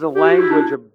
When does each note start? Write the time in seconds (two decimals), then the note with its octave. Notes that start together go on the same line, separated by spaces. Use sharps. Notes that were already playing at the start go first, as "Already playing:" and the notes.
0.15 G4
0.26 F#4
0.38 E4
0.50 D4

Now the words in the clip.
the language of